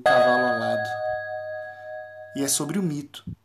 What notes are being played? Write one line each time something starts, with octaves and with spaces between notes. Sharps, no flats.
D#5 F#5 G#6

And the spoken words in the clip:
cavalo alado. E é sobre o mito